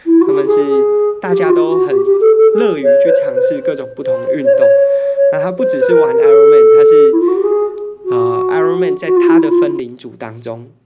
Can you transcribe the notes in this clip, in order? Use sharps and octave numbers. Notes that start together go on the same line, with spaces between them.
E4
F#4
G4
G#4
G#4
G4
F#4
F4
F#4
G4
G4
A4
A4
G#4
C#5
B4
C5
B4
C5
C5
C#5
C5
C#5
C5
B4
A#4
A4
E4
F4
F#4
G4
G#4
F#4
F#4
F4
E4
E4
F4